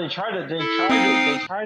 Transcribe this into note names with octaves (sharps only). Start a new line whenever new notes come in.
E4 A4
C4 D#4 F5 G5 D#6 C7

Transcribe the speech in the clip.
they try to they try to they try